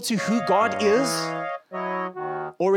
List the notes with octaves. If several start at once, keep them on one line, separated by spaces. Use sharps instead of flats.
C#5 D#5 F5
G2
E3
F#3 E4 C#5 D#5
D#2 D#3 F#4